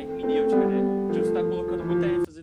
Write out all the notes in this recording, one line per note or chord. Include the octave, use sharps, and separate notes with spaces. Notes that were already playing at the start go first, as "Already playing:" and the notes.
Already playing: A3 C4
A3 C4
A3
G3 B3
F3 A3
F3
F3
E3
F3